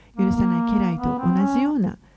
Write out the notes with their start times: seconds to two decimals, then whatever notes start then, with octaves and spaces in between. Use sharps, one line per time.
0.16 A#3
0.36 A#3
0.98 B3
1.19 C4
1.40 C#4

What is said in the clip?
許さない家来と同じような